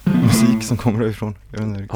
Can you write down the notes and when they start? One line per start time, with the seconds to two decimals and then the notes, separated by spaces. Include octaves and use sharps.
0.07 F3
0.14 B3
0.22 A#2
0.29 A2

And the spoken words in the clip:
musik som kommer därifrån jag vet inte.